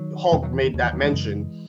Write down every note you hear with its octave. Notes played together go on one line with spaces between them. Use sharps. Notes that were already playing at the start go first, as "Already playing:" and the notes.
Already playing: D#3 F#3
E2 B2 E3 G#3
D#3 F#3
E3
D#3
D#2 C#3
E3
D#3 F#3
E3 G#3
F#2 C#3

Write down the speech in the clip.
Hulk made that mention.